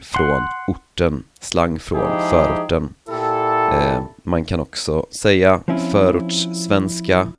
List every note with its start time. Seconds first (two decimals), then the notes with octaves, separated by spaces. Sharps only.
0.15 F#5 C6
1.93 F3 G#3 D#4 E4 G4 G#4
3.09 A#2 E4 G4 A4
5.68 F3 C4 C#4 E4 F4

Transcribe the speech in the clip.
från orten, slang från förorten. Eh, Man kan också säga förortssvenska